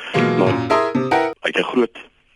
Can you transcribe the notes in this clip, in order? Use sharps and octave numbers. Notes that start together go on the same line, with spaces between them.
B2 E3 F#3 G#3 A#3 F4
F#2 A#2
E4 G#4 A#4 E5 C6 D#6
C3
E4 A#4 B4 F#5 G5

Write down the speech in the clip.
Maar het 'n groot